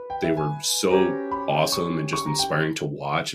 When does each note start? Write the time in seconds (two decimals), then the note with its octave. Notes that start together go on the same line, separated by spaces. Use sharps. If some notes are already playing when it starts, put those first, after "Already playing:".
Already playing: B4
0.10 G5
0.24 E5
0.37 G#5
0.90 C#4 G4 C#5 A#5
1.31 B5
1.72 C#6
2.13 C#6
2.26 A#5
2.39 G5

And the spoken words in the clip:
they were so awesome and just inspiring to watch.